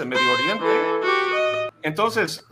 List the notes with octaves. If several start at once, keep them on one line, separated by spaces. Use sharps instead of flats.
C5
E3 A4
F#4 G4
D#5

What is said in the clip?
en Medio Oriente. Entonces,